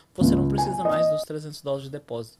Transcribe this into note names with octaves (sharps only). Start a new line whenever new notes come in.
C#2
G#5
D#5